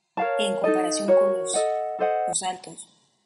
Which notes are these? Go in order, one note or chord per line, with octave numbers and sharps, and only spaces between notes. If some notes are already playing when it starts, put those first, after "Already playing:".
A#4 C#5 F5 A5
D#4 A4 D#5
F#4 A#4 C#5
A4 D#5 F#5
A4 C5 D#5 F#5